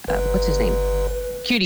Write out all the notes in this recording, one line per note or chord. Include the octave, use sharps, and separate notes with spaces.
G1 B4